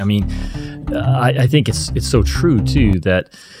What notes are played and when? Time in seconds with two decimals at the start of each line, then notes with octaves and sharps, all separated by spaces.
0.21 D1
0.54 D3
0.87 D4
1.04 C3
1.70 D#2
1.88 C2
2.16 C#2
2.35 C3
2.58 C2
2.77 F1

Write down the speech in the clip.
I mean, I, I think it's it's so true too that